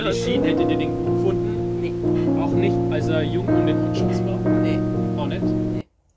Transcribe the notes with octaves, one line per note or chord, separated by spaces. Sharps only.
A#2 F3 A#4
B3
C#4
D#4
A#2 F3 F4
A#2 F3 F4
A#2 F3
A#2 F3 D#4
C#4
A#2 F3
A#2 F3
A#2 F3 D#4
A#2 F#3
A#2 F#3 D#4
A#2 F#3
A#2 F#3 D#4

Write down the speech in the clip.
Charlie Sheen, hättet ihr den gut gefunden? Nee. Auch nicht, als er jung und den Hotshots war? Nee, Auch nicht, nee,